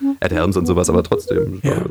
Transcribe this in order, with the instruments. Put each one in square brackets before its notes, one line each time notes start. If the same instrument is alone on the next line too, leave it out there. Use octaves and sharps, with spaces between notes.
[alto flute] C#4
D#4
B3
B3
A#3
G#4
B4
A#4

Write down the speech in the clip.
Ed Helms und sowas, aber trotzdem, war, Ja.